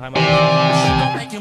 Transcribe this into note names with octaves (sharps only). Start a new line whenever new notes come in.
C3 D#3 E3 G4 D5 G#5